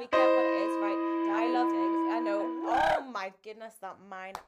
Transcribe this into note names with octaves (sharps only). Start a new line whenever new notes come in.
E4 C5 D#5